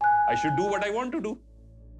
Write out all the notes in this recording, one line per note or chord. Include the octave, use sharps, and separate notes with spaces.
G#5 F#6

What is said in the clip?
i should do what i want to do